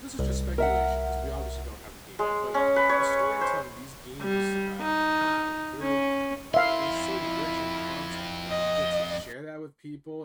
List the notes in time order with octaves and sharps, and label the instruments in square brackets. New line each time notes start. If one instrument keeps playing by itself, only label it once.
[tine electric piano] C2
[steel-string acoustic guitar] A#4 E5 F#5
[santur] G#3
C#4
B4
C#5
C5
[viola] G3
D#4
C#4
[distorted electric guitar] F2 C6 [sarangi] E4 [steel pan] E5 F5
[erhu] D#5